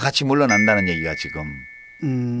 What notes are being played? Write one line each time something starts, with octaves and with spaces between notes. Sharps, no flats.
A6 C7 C#7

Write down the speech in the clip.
같이 물러난다는 얘기가 지금 음.